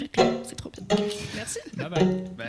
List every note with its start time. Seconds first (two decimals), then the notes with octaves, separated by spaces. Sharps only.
0.18 A#3 B3 F#4 C5 D5 E5
0.90 G#3 G#4 D#5
1.96 D#3 F#3